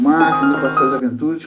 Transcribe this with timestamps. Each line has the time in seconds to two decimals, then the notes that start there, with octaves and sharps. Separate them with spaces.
0.20 D#3 C4 G#5
0.32 D#6
0.43 F6
0.54 D#3 C4 F6
0.65 F6
0.77 D#6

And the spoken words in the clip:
mato, indo para suas aventuras,